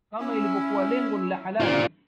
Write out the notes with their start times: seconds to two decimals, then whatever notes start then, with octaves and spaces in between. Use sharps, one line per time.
0.19 C#4 E4
1.60 C3 F4 D5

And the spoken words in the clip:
Kama ilivyokuwa lengo ni la halali